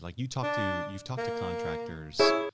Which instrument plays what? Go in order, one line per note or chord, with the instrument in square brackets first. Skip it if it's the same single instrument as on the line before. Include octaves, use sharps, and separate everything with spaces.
[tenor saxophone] D4
A#3
[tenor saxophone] E4 [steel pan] G#4 C#5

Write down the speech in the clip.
Like you talk to, you've talked to contractors